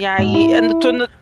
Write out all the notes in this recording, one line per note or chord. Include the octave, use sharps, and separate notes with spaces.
G#2
E4